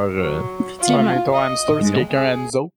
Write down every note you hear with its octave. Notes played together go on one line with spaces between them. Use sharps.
F#3
F4
D#5
G#3
G#4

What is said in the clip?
euh, Ouais, Effectivement. mais ton hamster, c'est quelqu'un à nous autres.